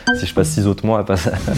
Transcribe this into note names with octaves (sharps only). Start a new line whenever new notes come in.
B3 G6
D#3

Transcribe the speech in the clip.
Si je passe six autres mois à, passer-